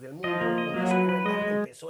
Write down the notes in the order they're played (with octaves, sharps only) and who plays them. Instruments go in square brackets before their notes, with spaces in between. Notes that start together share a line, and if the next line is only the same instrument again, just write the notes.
[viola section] F3 [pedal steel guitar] D#5
[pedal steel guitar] A#3
D#5
[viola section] F#3 [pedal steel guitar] A#3
[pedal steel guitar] B4
B4
[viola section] G#3 [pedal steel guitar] D#5
[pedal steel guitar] G#3